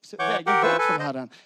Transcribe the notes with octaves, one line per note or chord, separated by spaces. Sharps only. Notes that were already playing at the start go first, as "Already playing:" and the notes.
E3 C#5 F#5 C#6 D6 G6
G4 A#4 F#5 G5
E3 F4 B4 C5 C#6 E6
A4 B4 G#5
C5 D#5